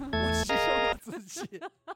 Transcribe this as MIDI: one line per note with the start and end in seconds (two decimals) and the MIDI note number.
0.13 0.43 40
0.13 0.43 57
0.13 0.43 69
0.13 0.43 92
0.49 0.92 68
0.49 0.92 70
0.49 0.92 75
0.49 0.92 77
0.49 0.92 82